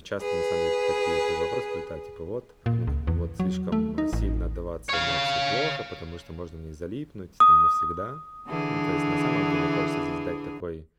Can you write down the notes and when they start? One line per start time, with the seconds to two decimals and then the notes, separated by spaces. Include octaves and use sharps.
0.21 G#4 B4
2.66 A#2
2.87 C#2
3.07 E2
3.40 F#3
3.72 A3
3.98 D#4
4.13 A1
4.89 C#5 F5
7.40 D#6
8.47 D3 E3 G#4